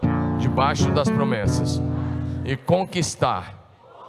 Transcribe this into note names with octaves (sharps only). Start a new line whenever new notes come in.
F2 A#2 D3
F2 G#2 C#3 F#3
F#3 A3
F2 B2 D3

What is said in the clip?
debaixo das promessas e conquistar